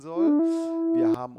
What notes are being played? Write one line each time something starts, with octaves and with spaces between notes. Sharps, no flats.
E4
D4
E4